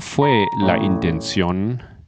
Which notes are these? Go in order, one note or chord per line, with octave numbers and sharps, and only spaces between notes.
A#5
A1